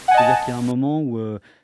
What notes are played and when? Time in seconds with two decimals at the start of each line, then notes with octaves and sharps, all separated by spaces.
0.08 F#5
0.11 G#5
0.14 D#5
0.17 A5